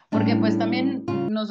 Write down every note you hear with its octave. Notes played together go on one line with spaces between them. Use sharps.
A2 G3 C#4 D4
C#3 G3 C#4 F4